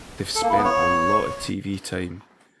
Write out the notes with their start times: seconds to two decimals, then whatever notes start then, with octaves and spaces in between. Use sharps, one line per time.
0.35 A4
0.43 A#3
0.50 E4
0.57 B3
0.65 C#5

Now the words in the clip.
They've spent a lot of TV time